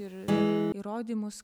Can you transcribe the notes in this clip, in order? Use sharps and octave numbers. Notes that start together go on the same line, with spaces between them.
E3 G#3